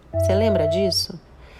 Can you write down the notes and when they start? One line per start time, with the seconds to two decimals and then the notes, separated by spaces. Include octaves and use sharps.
0.14 F#2 E5